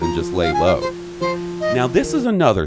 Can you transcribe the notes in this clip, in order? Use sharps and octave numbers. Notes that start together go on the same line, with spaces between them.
F3 A#5
F5
G#5
F5
C5
F3 C5
D#5
D#3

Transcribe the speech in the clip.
and just lay low." Now, this is another